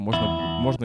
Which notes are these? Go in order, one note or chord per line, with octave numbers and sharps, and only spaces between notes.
E2 E4
E2